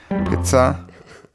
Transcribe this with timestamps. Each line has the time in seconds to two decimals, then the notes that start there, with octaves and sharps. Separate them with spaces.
0.11 G3
0.18 E2
0.26 F2